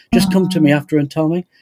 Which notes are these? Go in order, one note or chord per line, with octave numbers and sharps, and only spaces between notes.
A#3
G3
F#3